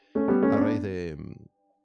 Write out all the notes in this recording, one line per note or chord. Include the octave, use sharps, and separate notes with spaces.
A3 C#4
G3 B3
A3 C#4
B3 D4